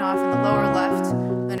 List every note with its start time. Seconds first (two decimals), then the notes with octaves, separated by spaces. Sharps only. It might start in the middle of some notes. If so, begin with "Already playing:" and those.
Already playing: C#4
0.13 F#4
0.32 B2
0.52 C#2
0.71 E4
0.91 F#3
1.10 B2
1.29 F#4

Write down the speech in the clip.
off in the lower left, an